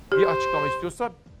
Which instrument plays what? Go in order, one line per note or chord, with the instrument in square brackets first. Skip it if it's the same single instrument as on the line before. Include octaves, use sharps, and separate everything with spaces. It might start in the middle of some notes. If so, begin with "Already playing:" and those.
[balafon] G4 [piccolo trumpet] C5